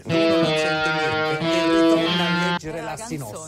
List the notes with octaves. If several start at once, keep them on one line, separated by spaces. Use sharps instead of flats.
E3
D#3
E3
E3
F3